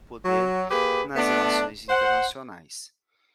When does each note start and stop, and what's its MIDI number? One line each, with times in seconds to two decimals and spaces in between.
0.24 0.64 54
0.71 1.01 58
0.71 1.01 67
0.71 1.01 68
0.71 1.01 71
1.16 1.63 57
1.16 1.63 59
1.16 1.63 62
1.88 2.26 72
1.88 2.26 78